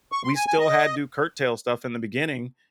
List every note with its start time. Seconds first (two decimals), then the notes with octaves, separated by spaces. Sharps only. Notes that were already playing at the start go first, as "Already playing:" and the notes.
0.12 C#6
0.24 C6
0.36 G#5
0.47 G#5
0.59 D#5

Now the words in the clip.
we still had to curtail stuff in the beginning.